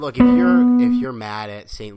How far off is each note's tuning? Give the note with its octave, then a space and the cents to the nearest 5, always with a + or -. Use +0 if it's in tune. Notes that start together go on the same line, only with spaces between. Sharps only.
B3 -5